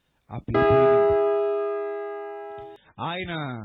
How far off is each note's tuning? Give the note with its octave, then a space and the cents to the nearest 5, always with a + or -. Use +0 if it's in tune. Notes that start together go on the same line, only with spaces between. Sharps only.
E4 -10 G#4 -30